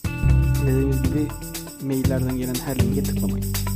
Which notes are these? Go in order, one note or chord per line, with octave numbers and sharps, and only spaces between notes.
C2
E4